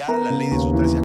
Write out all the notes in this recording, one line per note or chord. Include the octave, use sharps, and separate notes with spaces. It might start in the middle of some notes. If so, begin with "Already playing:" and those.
B3 A#4 A#5
C#3
D#2
E3